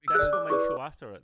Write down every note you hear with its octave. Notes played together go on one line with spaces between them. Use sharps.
E6
G#4 D5 F#6
D6
E4 G#4 B4 D5 C#6